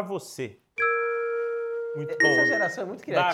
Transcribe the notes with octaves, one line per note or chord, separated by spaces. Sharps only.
A#4 E6 G#6 D7
E4 G#4 A#6 G7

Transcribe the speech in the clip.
Você. Muito bom. Essa geração é muito criativa.